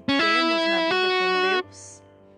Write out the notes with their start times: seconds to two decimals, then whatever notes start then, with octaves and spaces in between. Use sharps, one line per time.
0.09 C#4
0.19 E4
0.91 F#4